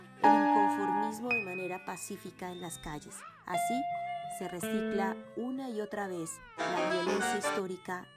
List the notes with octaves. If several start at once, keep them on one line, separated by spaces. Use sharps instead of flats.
D4 G#5 A#5
D#7
F5
A3
D#3 E3 A3 A#3 G4 F5
F2 F#3 C4 D#4
E4
D2 C3 G#3
D#2 A#3 A#4 F#5
D3 G3 D5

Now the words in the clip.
el inconformismo de manera pacífica en las calles. Así se recicla una y otra vez la violencia histórica